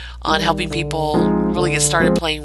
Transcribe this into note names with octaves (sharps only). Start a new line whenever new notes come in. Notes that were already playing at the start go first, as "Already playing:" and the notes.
D#3 G3
D3
F3 G#3 C4 D#4
D3
F3 G#3 C4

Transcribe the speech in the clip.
on helping people really get started playing